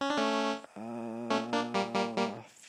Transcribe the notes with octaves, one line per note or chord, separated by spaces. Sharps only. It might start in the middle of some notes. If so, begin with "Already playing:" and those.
C#4
D4
A3 C#4
A3 C#4
A#3 D4
G3 A#3
G3 A#3
G3 A#3